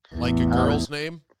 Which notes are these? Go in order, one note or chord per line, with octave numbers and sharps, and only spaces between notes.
A1 E2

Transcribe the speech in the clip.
like a Uh, girl's name?